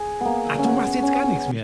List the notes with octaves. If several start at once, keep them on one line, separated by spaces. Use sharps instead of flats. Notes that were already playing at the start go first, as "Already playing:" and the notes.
Already playing: G#4
A#3 B3
C#4
B3
C#4
C#4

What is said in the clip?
Ach, du machst jetzt gar nichts mehr.